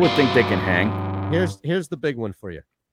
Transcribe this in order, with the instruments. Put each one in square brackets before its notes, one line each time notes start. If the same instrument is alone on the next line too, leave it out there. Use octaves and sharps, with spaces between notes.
[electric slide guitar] G2 F#4 D5 F5